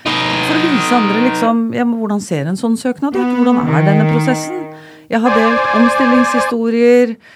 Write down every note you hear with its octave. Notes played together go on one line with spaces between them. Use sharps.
D#4 B4
B3
D#3
C5 D5 G#5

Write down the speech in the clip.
for å vise andre liksom ja, hvordan ser en sånn søknad ut? Hvordan er denne prosessen? Jeg har delt omstillingshistorier,